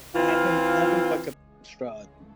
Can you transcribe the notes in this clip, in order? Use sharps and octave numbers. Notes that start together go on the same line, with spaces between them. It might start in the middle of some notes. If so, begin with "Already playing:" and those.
E3 C4 F4